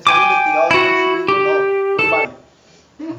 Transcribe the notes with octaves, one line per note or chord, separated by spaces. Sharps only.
G5 G#5 D6
E4 F#4
G4
A4